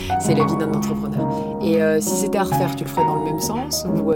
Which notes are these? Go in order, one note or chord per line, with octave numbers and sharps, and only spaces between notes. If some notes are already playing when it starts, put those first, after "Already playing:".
Already playing: F#2
F#5
C#3 G#3
C#6
C#2
C#3 A#3 D#4
G#2
F#3 C#4
C#3 G#5
F#3 A#3 A#5
D#2
D#5
D#3 G#3 C#4